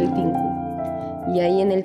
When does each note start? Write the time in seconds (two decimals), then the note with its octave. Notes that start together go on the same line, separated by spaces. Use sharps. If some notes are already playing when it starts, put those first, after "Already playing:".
Already playing: F2 D3 A3 C4 E4 G5
0.12 F5
0.35 G5
0.57 F5
0.78 E5
1.00 E5
1.23 F5
1.44 G5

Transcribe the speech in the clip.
el tinku. Y ahí en el